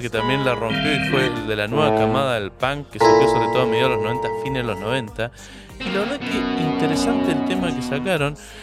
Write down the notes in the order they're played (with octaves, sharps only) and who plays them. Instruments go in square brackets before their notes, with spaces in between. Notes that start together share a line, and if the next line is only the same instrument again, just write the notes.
[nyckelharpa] G#3 B5
[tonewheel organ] D#3 G3 C4 [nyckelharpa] E5 F5
[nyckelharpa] D4 F4
[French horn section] A2
[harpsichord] A#2 E4 [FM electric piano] A4 A#5 B6
[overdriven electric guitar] A#3 C4
[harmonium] F#2 [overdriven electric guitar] B2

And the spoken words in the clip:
que también la rompió y fue de la nueva camada del punk que surgió sobre todo a mediados de los 90, fines de los 90. Y la verdad que interesante el tema que sacaron.